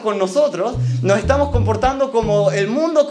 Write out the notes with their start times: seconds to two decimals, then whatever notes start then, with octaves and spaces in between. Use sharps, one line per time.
0.74 B2
1.24 E2
1.54 G2
1.84 C#4
2.22 D#3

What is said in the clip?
con nosotros. Nos estamos comportando como el mundo,